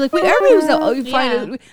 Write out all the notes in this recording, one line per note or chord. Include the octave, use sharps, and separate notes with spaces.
D#5
F#4
D5
G4
D#4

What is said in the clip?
Like we everybody was. Uh, Yeah.